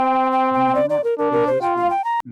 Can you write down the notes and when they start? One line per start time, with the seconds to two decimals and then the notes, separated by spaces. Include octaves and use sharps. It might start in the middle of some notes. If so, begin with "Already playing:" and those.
Already playing: C4 G5
0.32 G5
0.54 G5
0.75 D5
0.90 D5
1.04 A#4
1.18 D4 A#4
1.33 A#4
1.47 C5
1.62 F4 G5
1.76 F5
1.90 G5
2.04 A#5